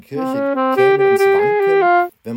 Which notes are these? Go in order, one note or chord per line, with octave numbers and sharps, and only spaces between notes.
C4
C#4
C4
G4
G4
G4
G#4
G4
F4